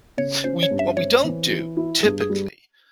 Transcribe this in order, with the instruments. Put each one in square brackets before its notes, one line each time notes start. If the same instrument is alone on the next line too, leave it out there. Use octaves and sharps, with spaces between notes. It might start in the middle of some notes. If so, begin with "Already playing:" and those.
[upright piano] C#3 [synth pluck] C#5
[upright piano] C#4 [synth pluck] C5
[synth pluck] C#5
[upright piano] G2
[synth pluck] E5
[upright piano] C4 [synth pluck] C#5
[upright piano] E3
E4
E4
[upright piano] G2 [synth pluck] G#4
[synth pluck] G#4
[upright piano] G3